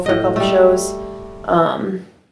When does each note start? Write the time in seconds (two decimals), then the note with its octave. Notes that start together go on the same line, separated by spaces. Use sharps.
0.06 A2 D#5
0.36 G3 A3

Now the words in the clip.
for a couple shows, um,